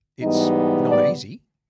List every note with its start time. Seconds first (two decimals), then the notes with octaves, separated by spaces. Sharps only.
0.22 G#2 E3 G3 B3 D#4 D#5
0.90 D5